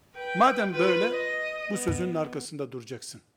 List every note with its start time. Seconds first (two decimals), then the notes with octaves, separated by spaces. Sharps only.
0.14 B4 G5
0.71 F4 B4
1.13 D#5
1.68 B3